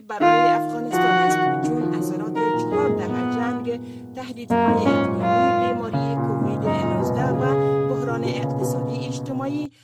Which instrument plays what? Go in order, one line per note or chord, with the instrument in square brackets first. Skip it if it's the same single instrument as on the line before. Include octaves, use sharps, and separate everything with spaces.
[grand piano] D#3 [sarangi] F4
[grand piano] F3 [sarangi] F#4
[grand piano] F3
D#3
C#3
D#3
F3
F#3
[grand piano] D#3 [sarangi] A#4
[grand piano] A#2
[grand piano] F#2 [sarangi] G#4
[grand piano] G#2
[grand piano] A#2 [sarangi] B3
[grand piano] F#2 [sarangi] A#3
[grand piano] G#2
[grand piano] A#2 [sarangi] C#4
[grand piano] A#2
[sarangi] F4
[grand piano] C#3
A#2
G#2
[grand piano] F#2 [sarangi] D#4
[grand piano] A#2
B2
C#3
B2
[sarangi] G#4
[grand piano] C#3
A#2
B2
C#3
B2